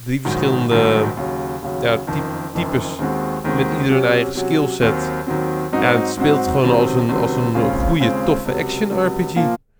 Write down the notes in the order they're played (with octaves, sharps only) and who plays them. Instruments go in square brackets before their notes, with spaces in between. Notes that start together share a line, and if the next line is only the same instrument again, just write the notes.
[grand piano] A#1 G#2 D#3 F#3
A#1 G#2 D#3 F#3
D#2 C#3 F#3
D#2 C#3 F#3
F#1 F2 D#3
F#1 F2 D#3
D#2 D#3 G#3 C4 F#4
D#2 D#3 G#3 C4 F#4
C3 F#3 C#4
C3 F#3 C#4
D#2 D#3 F#3 C4
D#2 D#3 F#3 C4
G#2 F#3 C4 D#4 F#4
G#2 F#3 C4 D#4 F#4
C#2 C3 D#3 F#3 C4
C#2 C3 D#3 F#3 C4
D#2 C#3 G#3 C4 F4
D#2 C#3 G#3 C4 F4
C#2 C3 F#3
C#2 C3 F#3
A#2 F3 A#3 F4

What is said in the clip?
Drie verschillende ja, typ- types met ieder hun eigen skillset. Ja, en het speelt gewoon als een, als een goede, toffe action RPG.